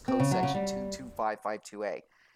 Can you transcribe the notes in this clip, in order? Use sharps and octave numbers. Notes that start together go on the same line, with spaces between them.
C4
C#3
F#3
C#3
G3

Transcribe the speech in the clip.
Code Section 22552A.